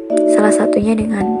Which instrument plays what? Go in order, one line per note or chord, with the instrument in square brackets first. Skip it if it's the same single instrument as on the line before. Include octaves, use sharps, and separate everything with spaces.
[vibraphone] A#3 D#4 F#4 D5 E5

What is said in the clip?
Salah satunya dengan